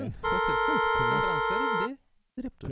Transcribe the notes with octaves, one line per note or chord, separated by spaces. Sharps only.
A4 A#4 C6